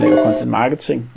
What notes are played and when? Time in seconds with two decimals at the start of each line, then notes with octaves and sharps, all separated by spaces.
0.01 D#4
0.06 G4
0.12 C5
0.17 E5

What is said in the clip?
lave content marketing.